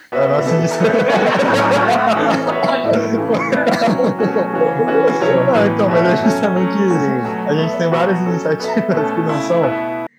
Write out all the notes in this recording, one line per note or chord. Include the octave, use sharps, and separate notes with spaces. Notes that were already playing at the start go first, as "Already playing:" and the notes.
B3 F#4 B4 E5
E3 B3 A4 E5
B3 A4 C#5 E5
B3 F#4 A4
A2 F#3 C#4 A4 C#5
A3 F#4 A4 E5
E3 C#4 A4
B3 F#4 C#5 E5
A2 A3 E4
C#3 E3 A3
B3 E4 B4 E5
F#3 C#4 F#4
B2 F#3 A3 C#4 F#4
C#3 E3 C#4 F#4 C#5
E3 C#4 F#4 B4
B2 F#3 C#4 E4 C#5
A2 E3 B3
B2 A3 F#4 C#5 E5
F#3 C#4 A4
F#3 A3 C#4
A3 C#4 F#4
B2 F#3 A3 F#4
B3 A4 E5
B2 F#3 B3 F#4
F#3 C#4 A4
B3 A4 E5
B2 A3 C#4 A4
C#3 A3 E4
B2 B3 E4 B4 E5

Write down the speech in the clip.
A nossa iniciativa. Não, então, mas é justamente isso. Sim. A gente tem várias iniciativas que não são